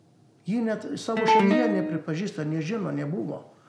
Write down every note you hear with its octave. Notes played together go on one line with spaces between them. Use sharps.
A3
A4
G3
D#4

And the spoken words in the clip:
Ji net savo šalyje nepripažįsta, nežino, nebuvo.